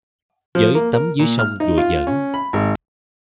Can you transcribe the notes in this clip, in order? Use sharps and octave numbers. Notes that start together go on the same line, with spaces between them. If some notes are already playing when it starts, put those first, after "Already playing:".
F3
A#3
A#4
A#2
F6
D#4
F4
C#4
B5
G#1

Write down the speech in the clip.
giới tắm dưới sông đùa giỡn.